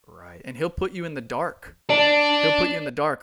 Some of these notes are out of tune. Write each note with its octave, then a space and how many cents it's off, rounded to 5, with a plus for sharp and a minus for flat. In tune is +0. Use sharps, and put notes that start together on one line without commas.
D4 +0 D5 +0